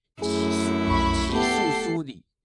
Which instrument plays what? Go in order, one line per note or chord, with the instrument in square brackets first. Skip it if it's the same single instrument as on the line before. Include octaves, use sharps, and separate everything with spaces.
[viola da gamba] F#2 A3 E4 [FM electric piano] G#4
[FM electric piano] B1 F2 [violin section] B5 C#6
[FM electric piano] A3 B3 E4 [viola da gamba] G4 [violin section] A4 F#5 C7